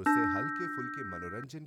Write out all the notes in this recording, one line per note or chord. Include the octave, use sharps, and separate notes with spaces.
D4 E6 G6 A#6